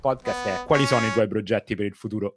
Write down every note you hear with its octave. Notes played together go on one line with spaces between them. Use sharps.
B3
C#4 C#5